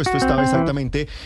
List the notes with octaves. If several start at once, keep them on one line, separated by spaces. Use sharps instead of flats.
F#4
C4
C4
E3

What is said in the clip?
Esto estaba exactamente